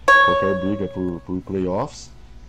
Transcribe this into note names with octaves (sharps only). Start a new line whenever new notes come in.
C#5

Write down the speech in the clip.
qualquer briga por, por playoffs.